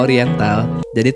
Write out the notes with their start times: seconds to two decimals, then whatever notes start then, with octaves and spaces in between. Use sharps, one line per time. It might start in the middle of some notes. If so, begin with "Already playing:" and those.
Already playing: B3
0.25 E2 C#3 E3 C#4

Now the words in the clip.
oriental, jadi